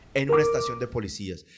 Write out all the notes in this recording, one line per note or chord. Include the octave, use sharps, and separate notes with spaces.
A#4 D6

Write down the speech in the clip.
en una estación de policías.